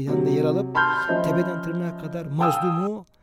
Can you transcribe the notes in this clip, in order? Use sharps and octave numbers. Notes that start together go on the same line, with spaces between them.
C3 F#3
A5 B5 C6 F6 G6
F3 C#4 C5 D#5 E5
F5 G5 G#5 D#6 E6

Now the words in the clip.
yanında yer alıp, tepeden tırnağa kadar mazlumu,